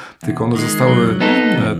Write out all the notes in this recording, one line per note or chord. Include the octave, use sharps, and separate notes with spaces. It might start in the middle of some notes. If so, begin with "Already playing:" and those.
E2
D#3 G#3
F#3
B3 D#4 A4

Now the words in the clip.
tylko one zostały mm.